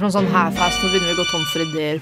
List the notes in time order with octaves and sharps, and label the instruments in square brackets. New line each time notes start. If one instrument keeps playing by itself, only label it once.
[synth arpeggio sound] C3 G3 A#3
[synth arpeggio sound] G#1 F#5 A#6 [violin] D6 F#6